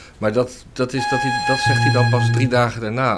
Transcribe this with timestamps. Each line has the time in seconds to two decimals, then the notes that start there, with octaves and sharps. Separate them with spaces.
0.98 G#5
1.66 A#2